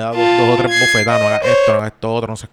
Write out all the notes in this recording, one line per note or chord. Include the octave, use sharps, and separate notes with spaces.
F4 A5
G#6 C7
D#5
C5 C#5